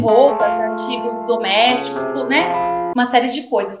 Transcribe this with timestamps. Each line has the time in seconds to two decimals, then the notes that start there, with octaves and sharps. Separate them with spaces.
0.08 G#3
0.28 A3
0.39 F4
1.69 C#3
1.96 C3
2.40 F3
2.54 B5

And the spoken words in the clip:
roupas, artigos domésticos, tudo, né? Uma série de coisas.